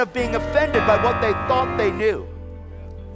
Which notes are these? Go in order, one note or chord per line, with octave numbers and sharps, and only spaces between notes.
B2 D4 A#4
G1
C3 F4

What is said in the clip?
of being offended by what they thought they knew.